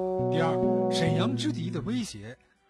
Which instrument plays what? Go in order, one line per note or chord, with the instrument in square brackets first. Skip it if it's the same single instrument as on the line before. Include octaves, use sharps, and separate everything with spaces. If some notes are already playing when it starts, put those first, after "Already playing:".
Already playing: [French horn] F#3
[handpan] B2
G#3 B3 F#4
A#2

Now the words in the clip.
第二，沈阳之敌的威胁，